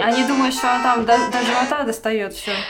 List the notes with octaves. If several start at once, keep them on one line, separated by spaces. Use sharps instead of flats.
A4 C5 F#5
F3 A3 D4
G4 A#4 E6
E4 C5 B5
F3 B3 C4
C#4 D#5